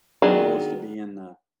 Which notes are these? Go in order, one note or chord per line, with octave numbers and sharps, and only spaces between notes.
D#3 F#3 B3 D4 G#4